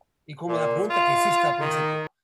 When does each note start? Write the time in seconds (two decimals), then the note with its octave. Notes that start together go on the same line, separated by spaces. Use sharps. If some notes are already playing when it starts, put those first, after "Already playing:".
0.49 A#2
0.90 F4
1.60 D#3